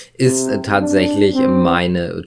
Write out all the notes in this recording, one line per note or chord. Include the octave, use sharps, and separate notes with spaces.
C3
D4
C4